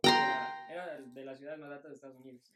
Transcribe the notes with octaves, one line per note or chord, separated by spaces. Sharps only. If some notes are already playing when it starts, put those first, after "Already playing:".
G5 A#5 C6